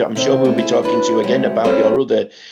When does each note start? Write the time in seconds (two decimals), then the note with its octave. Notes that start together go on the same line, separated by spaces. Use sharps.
0.15 C3 D#3 C4 C5
0.44 A#2 G#3 A3 E4
0.58 E4 G#4
0.82 F#3 D4 B4
1.23 F#3 G#3 A3 C4 G4
1.64 G3 C4 C#4 G#4 A4 C5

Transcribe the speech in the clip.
I'm sure we'll be talking to you again about your other